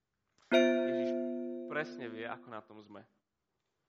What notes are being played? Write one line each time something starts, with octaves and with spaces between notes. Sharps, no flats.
B3 F4 C5 E5 D7